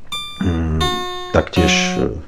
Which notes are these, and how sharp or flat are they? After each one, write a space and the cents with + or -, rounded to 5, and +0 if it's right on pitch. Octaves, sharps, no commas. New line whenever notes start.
D6 +15
F#4 -45
F#3 -25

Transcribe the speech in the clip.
mm, taktiež